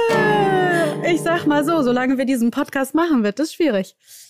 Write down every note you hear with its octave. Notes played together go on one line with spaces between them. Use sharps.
D3 D#3 F#3 G#3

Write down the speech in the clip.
ich sag mal so, solange wir diesen Podcast machen, wird das schwierig.